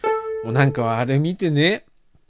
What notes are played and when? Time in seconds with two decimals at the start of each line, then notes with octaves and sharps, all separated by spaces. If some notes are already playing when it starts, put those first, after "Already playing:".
0.04 A4